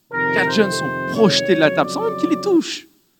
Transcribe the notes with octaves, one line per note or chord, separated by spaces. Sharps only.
F2 C3 D#3 A#4
C5
C#5
F2 C#3 F#3
D5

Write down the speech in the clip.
quatre jeunes sont projetés de la table sans même qu'il les touche.